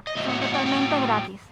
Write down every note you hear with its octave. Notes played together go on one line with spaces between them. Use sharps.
D#5
A2 F#3 B3 E5
F#5
F#5
G5
G5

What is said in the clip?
Son totalmente gratis.